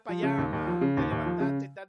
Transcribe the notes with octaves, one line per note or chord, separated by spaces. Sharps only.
F3
C#3
D#2
D#2
F3
C#3
D#2
D#2
F3
C#3